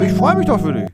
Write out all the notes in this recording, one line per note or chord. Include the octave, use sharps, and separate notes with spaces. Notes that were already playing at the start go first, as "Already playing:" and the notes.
Already playing: G#2 D#3 F#3 E5
F#5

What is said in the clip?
Ich freue mich doch für dich.